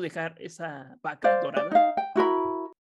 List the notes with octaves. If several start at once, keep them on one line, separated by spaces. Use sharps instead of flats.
C5 D5 F5
D5
D#4 F5
G5
E4 F#4 A#4 B5